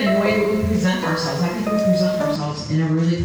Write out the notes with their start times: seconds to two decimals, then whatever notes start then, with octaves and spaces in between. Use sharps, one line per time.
0.06 E5
0.25 C5
1.03 B4
1.67 D#5
2.20 D4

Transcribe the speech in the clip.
And the way that we present ourselves, I think we present ourselves in a really